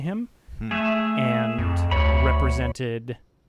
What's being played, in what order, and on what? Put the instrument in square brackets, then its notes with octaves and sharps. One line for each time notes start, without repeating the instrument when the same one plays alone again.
[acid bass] A3 [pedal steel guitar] G#4 E5
[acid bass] F2
[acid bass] D2 [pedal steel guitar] C#5 B5